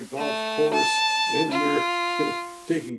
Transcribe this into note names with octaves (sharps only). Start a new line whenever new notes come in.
A3
A5
F4